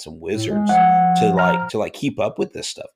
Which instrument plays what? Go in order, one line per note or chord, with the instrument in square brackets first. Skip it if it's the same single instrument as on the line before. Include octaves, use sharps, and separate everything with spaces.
[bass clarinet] A2
G#3
[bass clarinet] F3 [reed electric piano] F#5
[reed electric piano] A#5 F6